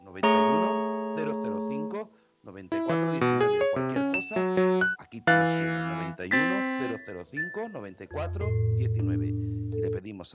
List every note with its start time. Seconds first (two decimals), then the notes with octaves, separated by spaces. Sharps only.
0.23 A3 G#4 C#5 A#5 C#6
2.72 E4
2.89 E3
3.21 B2
3.41 G#4
3.61 C#5
3.76 C3
3.96 C#4
4.14 E7
4.36 F#3
4.57 F#3
4.81 F#6
5.27 E3 F5 F#6 A6
6.31 C4 A6 B6
7.37 A6
8.11 F2
8.41 A2
9.00 D4
9.72 A4